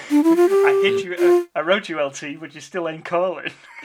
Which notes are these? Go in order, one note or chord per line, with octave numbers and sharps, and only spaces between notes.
D4
E4
F4
G4
F4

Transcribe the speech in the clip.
I hit you. Uh, I wrote you LT, but you still ain't calling.